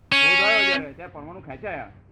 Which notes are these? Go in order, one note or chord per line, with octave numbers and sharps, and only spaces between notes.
C#4